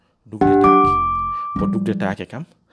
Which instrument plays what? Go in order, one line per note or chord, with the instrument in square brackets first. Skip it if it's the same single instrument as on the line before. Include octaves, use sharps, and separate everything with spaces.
[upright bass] G1 F2 [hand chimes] D4 G4 F#5
[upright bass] F#3 [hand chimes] D6
[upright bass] F1
F3 G3